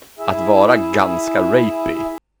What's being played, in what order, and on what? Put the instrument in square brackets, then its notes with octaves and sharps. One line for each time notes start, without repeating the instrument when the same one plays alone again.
[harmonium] E4 G#4 E5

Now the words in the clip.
att vara ganska rapey.